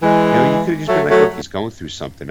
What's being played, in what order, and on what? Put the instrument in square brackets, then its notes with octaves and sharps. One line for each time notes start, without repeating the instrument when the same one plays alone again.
[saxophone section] E3 G#3
F#3 A3
F#3 A3